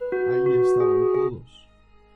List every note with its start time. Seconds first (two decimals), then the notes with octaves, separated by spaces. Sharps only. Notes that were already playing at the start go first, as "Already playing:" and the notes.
Already playing: B4
0.12 F#4
0.46 F#4
0.80 G#4
1.15 G#4